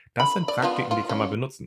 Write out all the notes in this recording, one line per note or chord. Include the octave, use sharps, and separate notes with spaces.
B5
D5
F3 B3 F4
F4
C#4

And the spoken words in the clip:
Das sind Praktiken, die kann man benutzen.